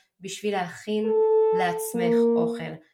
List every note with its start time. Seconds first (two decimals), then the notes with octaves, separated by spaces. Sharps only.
1.05 A4
1.95 A#3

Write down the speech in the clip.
בשביל להכין לעצמך אוכל.